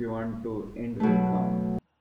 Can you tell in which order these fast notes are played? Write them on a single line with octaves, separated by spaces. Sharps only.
A3 B2 F#3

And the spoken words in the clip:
you want to end will come,